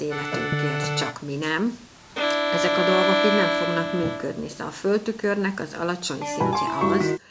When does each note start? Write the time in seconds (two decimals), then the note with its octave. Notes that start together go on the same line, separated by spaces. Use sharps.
0.10 D4 A4 F#5
0.52 D3
2.16 D4 E4
6.21 D4 A5
6.40 G2 B2 G#5 B5
6.53 G#5 C6 D6
6.67 E4
6.81 G2 F#4 C#6
7.00 D#3 E4 F#4 B6